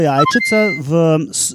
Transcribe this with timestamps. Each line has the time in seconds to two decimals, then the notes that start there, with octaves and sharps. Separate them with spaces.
0.18 E6
0.25 C6
0.33 G#6
0.40 C7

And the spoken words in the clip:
jajčica v